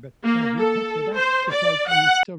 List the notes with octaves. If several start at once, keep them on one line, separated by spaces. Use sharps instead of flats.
A#3
A4
C5
D5
F#5